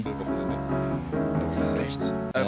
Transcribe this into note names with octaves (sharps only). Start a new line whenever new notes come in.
C#2
C#3 F#3 C#4 E4
C#2
C#3 F#3 C#4 E4
E2
D#3 G#3 C#4 E4
E2
D#3 G#3 C#4 E4
C#3
F#3 A3 C#4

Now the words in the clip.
April-Wochenende. Aber gut. Das ist echt. Äh, Ja.